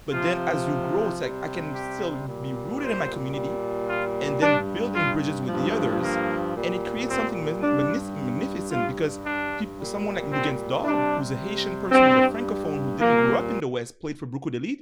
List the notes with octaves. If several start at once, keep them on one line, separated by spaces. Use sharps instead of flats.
C3 F3 F4
C3 G3
G4
A#2 G3
C5
A#2 G3
F4
G2 G3 D4
F4
G2 F3
A#3
A#2 G3
C4
G2 G3 D4
G2 G3 F4
D4
A#2 G3
C4
C3 G3 D4
G2 G3 C4
A#2 G3 A#3